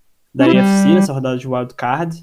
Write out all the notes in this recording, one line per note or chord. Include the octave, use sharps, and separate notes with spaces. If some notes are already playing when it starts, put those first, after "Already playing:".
C#4
E4
G3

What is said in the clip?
da AFC, nessa rodada de wild card.